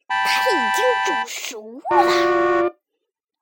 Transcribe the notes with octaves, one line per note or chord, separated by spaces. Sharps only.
G5 A5 B5
F4 F#4 D5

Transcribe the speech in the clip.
它已经煮熟了。